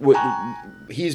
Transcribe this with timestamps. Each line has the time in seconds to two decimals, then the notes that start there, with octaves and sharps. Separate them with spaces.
0.14 G5 G#5 A#5 C#6 F#6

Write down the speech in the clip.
with. He's